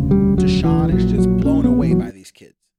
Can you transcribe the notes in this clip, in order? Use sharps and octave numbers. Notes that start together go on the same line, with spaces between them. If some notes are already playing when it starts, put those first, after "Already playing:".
Already playing: E1 D2 C#3
G3
F#3
E3
A#1 A#2 F#3
F#3
C#4
B3
E3
F#3